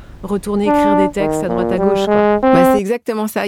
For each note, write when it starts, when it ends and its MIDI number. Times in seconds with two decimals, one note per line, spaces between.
0.67 1.05 62
1.19 1.41 51
1.48 1.77 46
1.78 2.03 55
2.07 2.35 56
2.43 2.75 60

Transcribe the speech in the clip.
retourner écrire des textes à droite à gauche, quoi. Bah, c'est exactement ça.